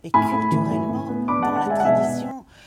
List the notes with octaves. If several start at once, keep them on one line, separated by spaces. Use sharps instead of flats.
A2 G#5 B5
A2
E3
A2
A2
B3
D4 B5 D6
D4 F#5 A5
F#5 A5
G#3 E5 G#5
F#5
B2 E5 G#5
B2